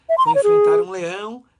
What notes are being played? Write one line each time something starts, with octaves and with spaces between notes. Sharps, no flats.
E5
C6
A#5
C#5
G#4